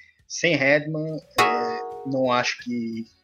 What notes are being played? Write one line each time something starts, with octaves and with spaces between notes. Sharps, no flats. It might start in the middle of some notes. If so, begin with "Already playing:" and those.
F#4 G#4 A#4 E5 F#5